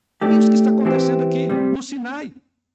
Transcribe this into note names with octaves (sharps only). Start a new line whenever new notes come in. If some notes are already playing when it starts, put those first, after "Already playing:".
A2 A3 D4 G4
E3 C4 E4 G4
C3 G3